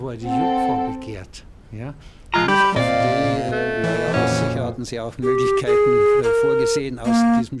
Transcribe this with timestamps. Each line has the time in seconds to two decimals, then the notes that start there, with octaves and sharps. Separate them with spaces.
0.25 C4 A4 F#5
2.34 F3 G#3 F4 A#5
2.48 G3 G4 B5 G6
2.76 A#2 C4 D5 D#5 F5
3.52 A3
3.84 E3
4.14 F2 A#2 C#4 F#4
5.23 G4
5.66 G#4
6.23 A#4
7.05 A#3